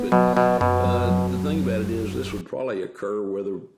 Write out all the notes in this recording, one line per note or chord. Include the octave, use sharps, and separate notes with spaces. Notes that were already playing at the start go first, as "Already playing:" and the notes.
Already playing: B3
B2 F#3
B2 F#3
F#2 B2
F#2
F#3